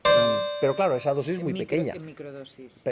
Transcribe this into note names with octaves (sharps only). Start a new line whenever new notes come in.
C5 D5